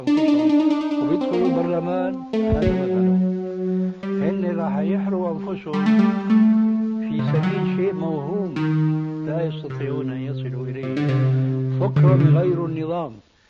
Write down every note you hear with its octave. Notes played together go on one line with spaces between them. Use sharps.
D4
D#4
D4
D#4
D4
D#4
D4
D#4
D4
C4
A#3
C4
A3
F#3
G3
G3
A3
G3
A3
C3
D3
D#3
F#3
D#3
C3
C3
D3
C3
D3
C3
D3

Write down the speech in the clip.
أنفسهم وبيدخلوا البرلمان هذا مثلهم. هن راح يحرقوا أنفسهم في سبيل شيء موهوم لا يستطيعون أن يصلوا إليه؟ فكرة غير النظام